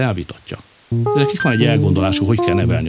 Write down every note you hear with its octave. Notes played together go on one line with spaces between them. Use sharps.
A#2
G#4
G6
D3
D4
F4
A#2